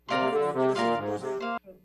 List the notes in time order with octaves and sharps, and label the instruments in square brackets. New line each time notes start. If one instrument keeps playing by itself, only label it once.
[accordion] C3 [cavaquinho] A#4 D5 F5 C6
[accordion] D3
C3
[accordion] A#2 [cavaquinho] A#4 D5 F5 C6
[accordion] G#2
C3
[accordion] A#3 [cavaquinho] C5 F5